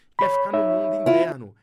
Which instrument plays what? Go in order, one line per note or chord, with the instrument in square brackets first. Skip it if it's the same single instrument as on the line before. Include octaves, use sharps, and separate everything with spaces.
[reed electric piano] C#5 B5
D#4 C#5 E5
[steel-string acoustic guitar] E4 F4